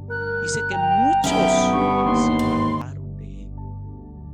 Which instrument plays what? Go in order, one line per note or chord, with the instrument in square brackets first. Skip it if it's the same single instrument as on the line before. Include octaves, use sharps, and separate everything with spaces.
[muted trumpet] A#4 [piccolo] F#6
[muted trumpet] G5 [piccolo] A#5
[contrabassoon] B1 [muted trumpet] B3 [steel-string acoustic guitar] C#4 E5 G5
[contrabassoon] G2 [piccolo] C#6
[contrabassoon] D#2 [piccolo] C6
[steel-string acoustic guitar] G#2